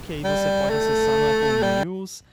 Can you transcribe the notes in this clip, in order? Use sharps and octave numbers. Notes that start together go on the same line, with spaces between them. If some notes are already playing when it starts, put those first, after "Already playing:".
G3
A3
G3